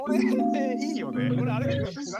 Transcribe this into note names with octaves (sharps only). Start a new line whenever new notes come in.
A3 B3 C4 F#4 G4
D4 F5
B2 D3 B3
G2 C#5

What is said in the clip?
れいいよね。これあれなんか